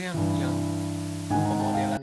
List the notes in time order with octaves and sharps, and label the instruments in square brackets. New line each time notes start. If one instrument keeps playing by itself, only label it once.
[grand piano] G2 E3
G#2 D#3 F#5 G#5
G#5 A#5
G5 A5
F5 G5